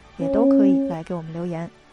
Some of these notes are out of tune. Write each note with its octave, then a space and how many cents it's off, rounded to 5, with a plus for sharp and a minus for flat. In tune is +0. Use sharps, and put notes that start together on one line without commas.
C#4 -20